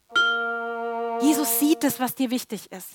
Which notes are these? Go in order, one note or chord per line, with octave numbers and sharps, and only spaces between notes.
A#3 F6 G7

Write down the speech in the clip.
Jesus sieht es, was dir wichtig ist.